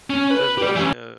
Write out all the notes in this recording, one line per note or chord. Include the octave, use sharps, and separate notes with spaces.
C#4
B4
G4 D5
E3 C#4